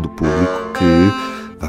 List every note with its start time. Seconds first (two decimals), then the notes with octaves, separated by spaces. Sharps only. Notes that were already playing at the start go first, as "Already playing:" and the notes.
0.23 F#2
0.75 C4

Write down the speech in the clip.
do público que vai